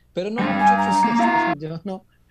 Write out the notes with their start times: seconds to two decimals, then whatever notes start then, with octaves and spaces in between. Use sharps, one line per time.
0.39 G3 D4
0.60 G#5
0.78 A#5
1.04 A#3
1.19 E4 F5